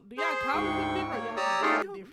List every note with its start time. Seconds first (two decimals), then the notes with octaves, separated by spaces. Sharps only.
0.18 G#4 C5
0.53 D2 G#2 G5 C#6
1.11 A#3 C#5
1.37 G4 C#5 D5 A#5 D#6 E6
1.62 A3 D#4 F4 G#4 A#4